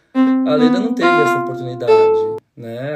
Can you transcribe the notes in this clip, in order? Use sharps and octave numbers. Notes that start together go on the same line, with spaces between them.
C4
B3
F4
A4